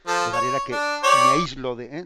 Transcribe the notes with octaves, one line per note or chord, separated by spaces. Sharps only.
F3 A4
C#5
D4
G4 C#5 D5